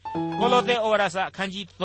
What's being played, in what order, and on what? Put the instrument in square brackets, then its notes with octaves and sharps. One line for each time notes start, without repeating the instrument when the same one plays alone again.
[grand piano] A5
[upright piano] E3 [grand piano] G#5
[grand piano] G#5
[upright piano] G3 [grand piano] F#5
[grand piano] G5